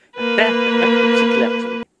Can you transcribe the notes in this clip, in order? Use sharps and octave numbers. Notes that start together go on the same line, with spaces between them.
A#3 B4